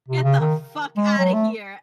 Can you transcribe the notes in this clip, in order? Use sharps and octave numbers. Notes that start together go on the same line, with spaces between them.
C3
C#3
D#3
G#3
F#3
A3